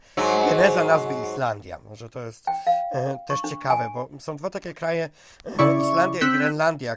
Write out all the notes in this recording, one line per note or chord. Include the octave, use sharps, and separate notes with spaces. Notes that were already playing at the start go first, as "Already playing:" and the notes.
G#2 F#3
G5
F5
C#6
D4
G#5
C#3 E4 D5 C#6
C4 E6 F#6 G6 B6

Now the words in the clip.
geneza nazwy Islandia, może to jest też ciekawe, bo są dwa takie kraje, Islandia i Grenlandia,